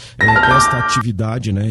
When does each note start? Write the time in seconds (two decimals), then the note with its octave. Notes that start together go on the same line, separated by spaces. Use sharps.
0.21 A#6
0.28 A5
0.36 F6
0.43 G6
0.51 D6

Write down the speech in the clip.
eh, esta atividade, né?